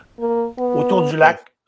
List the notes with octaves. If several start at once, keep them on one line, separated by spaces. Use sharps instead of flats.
A#3
B3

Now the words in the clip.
autour du lac.